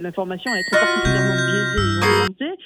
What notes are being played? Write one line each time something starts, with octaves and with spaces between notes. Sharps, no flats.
A#6 B6
F4 F#4 D#5 F6 A#6
C3 G6
G6
G2 E6
A#3 B3 G#4 C#6 D#6 C7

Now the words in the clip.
l'information, être particulièrement biaisé et orienté,